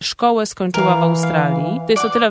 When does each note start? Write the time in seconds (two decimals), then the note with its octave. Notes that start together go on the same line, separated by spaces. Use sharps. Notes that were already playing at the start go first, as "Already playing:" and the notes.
0.74 E3 A#4 F5
1.23 F5
1.96 D5 F#5 D6